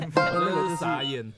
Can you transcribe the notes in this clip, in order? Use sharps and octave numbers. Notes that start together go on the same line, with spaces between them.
C5 F5
D#6
A#5
F5
F#7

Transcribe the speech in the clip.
我真的是那那个就是傻眼。